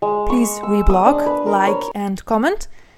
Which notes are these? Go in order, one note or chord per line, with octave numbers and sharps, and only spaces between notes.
G#3
C#6
E6
D#6
D4
B4
A#4
C#5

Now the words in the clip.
please reblog, like, and comment,